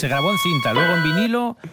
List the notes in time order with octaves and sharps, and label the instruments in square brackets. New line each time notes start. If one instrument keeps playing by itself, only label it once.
[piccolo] C#6
[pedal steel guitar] B4 E5 G6 [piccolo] F#6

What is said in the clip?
Se grabó en cinta, luego en vinilo,